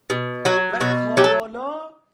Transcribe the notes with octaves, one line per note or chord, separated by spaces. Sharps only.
B2
F#3 F#4
B2 F#4
F#3 G4
A4